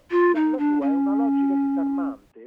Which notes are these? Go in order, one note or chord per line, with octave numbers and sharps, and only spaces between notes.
F4
D#4
D4
C#4